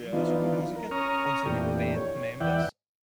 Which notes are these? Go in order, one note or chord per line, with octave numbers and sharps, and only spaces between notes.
E3 F3 B3 D4 D#4 F4
A#4
C#4 A#5 C#6 D#6 F6
F2 A#2 E3 A3 D4 G4
C#5
E2 E3 D5 E5 F#5 G5